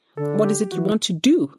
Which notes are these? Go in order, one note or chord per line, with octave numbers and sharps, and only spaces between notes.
D3 A4
G4
E3 F#4